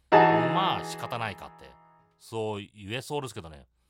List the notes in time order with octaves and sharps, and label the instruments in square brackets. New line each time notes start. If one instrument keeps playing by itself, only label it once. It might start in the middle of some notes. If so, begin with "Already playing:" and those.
[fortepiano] E3 D#4 F#4 G#4 A5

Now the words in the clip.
まあ仕方ないかって、そう言えそうですけどね。